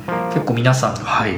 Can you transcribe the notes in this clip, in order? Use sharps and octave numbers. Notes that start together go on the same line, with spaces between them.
F3 A#3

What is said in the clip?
結構皆さんはい。